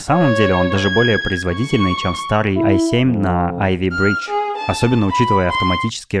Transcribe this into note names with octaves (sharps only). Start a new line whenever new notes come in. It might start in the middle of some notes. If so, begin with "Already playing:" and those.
C#5
G#6
C#6
E4
F2
F6
G#4
A5
B5
C6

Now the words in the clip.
самом деле он даже более производительный, чем старый i7 на Ivy Bridge, особенно учитывая автоматический